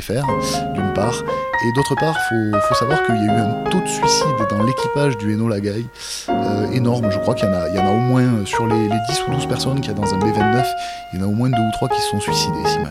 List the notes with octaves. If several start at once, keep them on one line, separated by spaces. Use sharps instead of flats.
A#5
D#2 C#3 G#3 C4 C5 C6
F5
F#4 F#5
A#4 A#5
C5 C6
A#5 A#6
A#5 A#6
G#5 G#6
F#5 F#6
D#5 D#6
D#6
C#5 C#6
F#4 F#5
F5
C3 D#3 G#3 C4 F5
G#4 G#5
A#4 A#5
C5 C6
C#5 C#6
C5 C6
A#4 A#5
G#2 F#3 A#3 C#4 F5
D#5
D#5
F#4 F#5
A#4 A#5
G#4 G#5
F5
F#4 F#5
D#2 D#3 A#3 C#4
A#4 A#5
G#4 G#5
G#5
F#4 F#5
F5
F5
G#4 G#5
D#2 D#3 G#3 A#4 A#5
G#4 G#5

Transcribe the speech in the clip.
faire, d'une part. Et d'autre part, il faut, faut savoir qu'il y a eu un taux de suicide dans l'équipage du Enola Gay euh, énorme. Je crois qu'il y, en a- il y en a au moins, euh, sur les, les 10 ou 12 personnes qu'il y a dans un B-29, il y en a au moins deux ou trois qui se sont suicidés, si ma